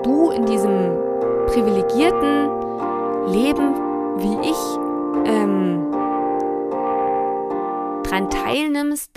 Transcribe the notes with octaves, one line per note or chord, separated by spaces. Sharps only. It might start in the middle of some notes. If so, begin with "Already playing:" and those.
Already playing: C3 G3 A#3
C3 G3 A#3
A#2 A#3 G4
A#2 A#3 G4
G3 A#3 D4 F4
G3 A#3 D4 F4
D3 F3 D4
D3 F3 D4
F3 A#3 G4
F3 A#3 G4
G3 D4 F4
G3 D4 F4